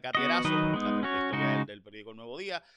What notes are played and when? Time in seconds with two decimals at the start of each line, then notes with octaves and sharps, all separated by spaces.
0.15 B3 F#4 D#5
0.44 D#3 F#3 D#4 B4 D#5
0.73 G#3 B3 D#4
1.03 C#4 F#4 C#5
1.33 C#3 G#3 D#4 F#4